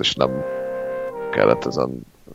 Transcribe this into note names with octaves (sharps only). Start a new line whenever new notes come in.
C3 G3 A#3 C5
D#3 G3 C4 A#4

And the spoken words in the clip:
és nem kellett ezen